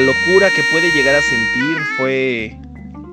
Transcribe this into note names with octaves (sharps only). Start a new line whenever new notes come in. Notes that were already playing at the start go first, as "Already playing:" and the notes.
Already playing: A#4
B4
G#4
A4